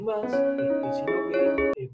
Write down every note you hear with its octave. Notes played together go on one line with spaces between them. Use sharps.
B3
C#4 C#5
C#5
D#4
G#5
E4 G#4
C#5
C#4
D#4
G#4